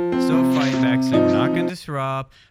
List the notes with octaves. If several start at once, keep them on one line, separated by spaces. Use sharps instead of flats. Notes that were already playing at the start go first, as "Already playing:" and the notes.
Already playing: F3
C4
C3
C3
F3 D#4
F3